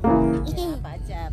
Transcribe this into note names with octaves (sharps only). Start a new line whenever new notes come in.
C#3 E3 A#3